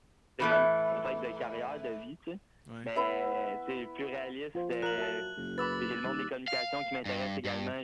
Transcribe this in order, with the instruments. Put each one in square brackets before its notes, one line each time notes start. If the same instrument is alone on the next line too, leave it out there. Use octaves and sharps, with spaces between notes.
[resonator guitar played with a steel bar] A2 E3 A3
[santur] B3 E4 B4 E5
[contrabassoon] F3 [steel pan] F4 C5
[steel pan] F4 A#4 [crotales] F#6 F#7
[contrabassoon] F#3 [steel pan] E5 A5
[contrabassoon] F#1
[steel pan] B4 F#5 B5 [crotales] D6 E6 A6
[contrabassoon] D#2 [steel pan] G3
[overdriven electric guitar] F5
G2
G2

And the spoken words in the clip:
c'est même peut-être de carrière, de vie, tu sais. Ouais. Mais tu sais, plus réaliste, euh, j'ai le monde des communications qui m'intéresse également.